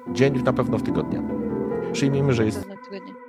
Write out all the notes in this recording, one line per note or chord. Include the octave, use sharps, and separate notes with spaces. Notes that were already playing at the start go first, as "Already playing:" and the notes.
F3 B3
D2
B3
D2
C4
C3
F3 D4 E4
D2
D2 B4
A#4
C3 G4 A4
F3 G#4 A#4
A#3
F#2
C#3